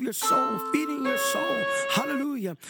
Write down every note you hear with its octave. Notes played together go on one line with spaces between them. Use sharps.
C4 A4 E6
C#5